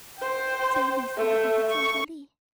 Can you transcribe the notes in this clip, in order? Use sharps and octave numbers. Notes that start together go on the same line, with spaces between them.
C5 G5
A3 E5
C#6